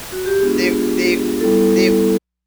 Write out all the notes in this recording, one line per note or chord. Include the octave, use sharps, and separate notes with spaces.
F#4
G4
G#3 B3 D4 F4 G#4
G3 B3 E4 A4